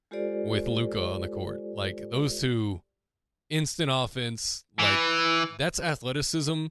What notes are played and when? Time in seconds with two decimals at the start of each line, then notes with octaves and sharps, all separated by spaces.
0.11 G#3 F4 G4 A4 C5 D5
4.80 E3